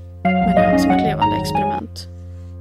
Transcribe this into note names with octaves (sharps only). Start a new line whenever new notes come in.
F#3 F5
A#1
G#2 D#5
C#4
F#3 F#5
G#1
G#2 A#5
G#1
F#3 G#5